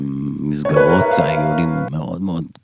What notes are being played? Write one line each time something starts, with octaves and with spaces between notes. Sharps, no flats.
C#5
B4
A#4
E5
F5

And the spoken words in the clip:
מסגרות היו לי מאוד מאוד